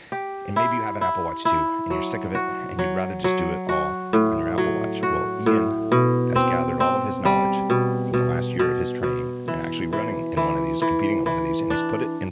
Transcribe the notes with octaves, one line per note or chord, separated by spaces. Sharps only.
G4
E4
E4
E4
F#3
F#4
F#3
F#3
F#4
A2
F#3
F#4
A2
B2
C4
C4
G3
B2
B2
B2
B2
E3
E3
E3
E3
E3
D4